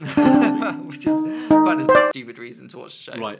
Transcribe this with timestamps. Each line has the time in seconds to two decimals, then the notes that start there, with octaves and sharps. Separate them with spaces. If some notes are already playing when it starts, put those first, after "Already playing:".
0.17 D4
0.26 C4
0.34 D4
1.07 D#4
1.51 D#4
1.89 C5
1.95 D5